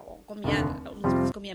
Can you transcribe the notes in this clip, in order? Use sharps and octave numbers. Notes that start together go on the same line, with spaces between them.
F1 D#2 D3
F2 C3 G3 C4 F4